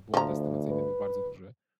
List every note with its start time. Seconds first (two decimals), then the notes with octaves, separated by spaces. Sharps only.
0.14 D2 F3 A#5
0.70 B4